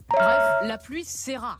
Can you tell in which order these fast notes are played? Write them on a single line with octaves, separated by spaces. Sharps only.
A#5 C#5 E5 F6